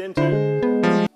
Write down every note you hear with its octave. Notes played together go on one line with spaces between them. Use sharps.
D3 E4 C5
G#3
B3
F3 G3